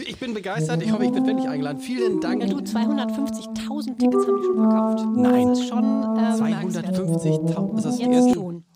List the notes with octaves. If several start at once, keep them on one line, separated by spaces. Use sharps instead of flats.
D#3
E3
A3
B3
C4
F#4
D#4
B3
G3
A3
B3
G4
G4
F#4
A3
B3
A3
F#3
E3
D#3
E3
G3
A3
B3
B3